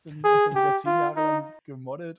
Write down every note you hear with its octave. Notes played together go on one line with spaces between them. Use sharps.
G#4
G4
F4
D#4